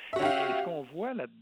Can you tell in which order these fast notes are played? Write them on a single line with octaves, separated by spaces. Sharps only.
E5 F#4 C#4 G4 F5